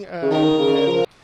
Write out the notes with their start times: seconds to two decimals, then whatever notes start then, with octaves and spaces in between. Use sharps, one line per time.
0.22 C#3
0.31 D#3 A#4
0.59 C#3
0.87 F3